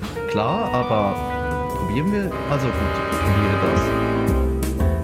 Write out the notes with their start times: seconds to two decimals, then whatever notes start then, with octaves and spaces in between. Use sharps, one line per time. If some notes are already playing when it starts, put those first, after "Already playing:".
0.16 A#4
0.48 B3 A#5
0.82 D6
1.30 B4
2.32 F#2 C3 G3 G#3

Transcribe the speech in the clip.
Klar, aber probieren wir. Also gut, probiere das.